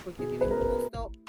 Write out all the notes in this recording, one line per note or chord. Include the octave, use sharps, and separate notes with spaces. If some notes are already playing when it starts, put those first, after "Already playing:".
B2 G#4
B4
A#4